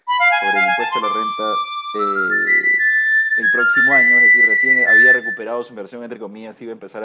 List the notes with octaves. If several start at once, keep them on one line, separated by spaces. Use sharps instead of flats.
B5
F5
G#5
G#5
F5
G#5
A5
C6
D6
E6
F6
A6
B6
B6
A6
G#6
F6
A6
B6
A6